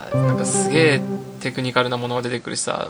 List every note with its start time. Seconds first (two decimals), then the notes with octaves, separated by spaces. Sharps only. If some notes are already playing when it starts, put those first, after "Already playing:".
0.11 C3 D5
0.24 C5
0.33 G3
0.54 G3 G4
0.75 C3
0.95 G3